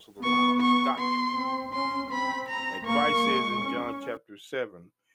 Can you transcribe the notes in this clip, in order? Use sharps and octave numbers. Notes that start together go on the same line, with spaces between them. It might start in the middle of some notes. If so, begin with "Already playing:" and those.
B3 C#6
C#6
C6
C4
C#4 C6
C4 B5
A#5
A#3 C#6
G#3
C#4